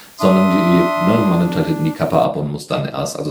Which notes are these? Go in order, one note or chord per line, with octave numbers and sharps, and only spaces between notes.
D4 E5 C6 D#6